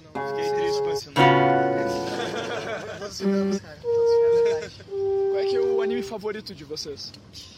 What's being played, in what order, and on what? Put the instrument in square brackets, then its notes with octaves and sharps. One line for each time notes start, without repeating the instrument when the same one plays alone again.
[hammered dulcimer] C#3
[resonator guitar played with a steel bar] A2 C#3 B3 C#4 F4 F#4
[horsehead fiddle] G3
[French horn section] A#4
G4